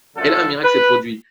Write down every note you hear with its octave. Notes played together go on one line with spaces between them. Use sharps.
F#2 D3 F3 A3 A4
B4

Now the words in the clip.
Et là, un miracle s'est produit.